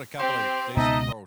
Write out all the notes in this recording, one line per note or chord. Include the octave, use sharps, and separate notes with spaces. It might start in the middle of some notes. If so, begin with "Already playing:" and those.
C4 G4 C5
C#2 B2 B3 D#4 A4 D#5 E5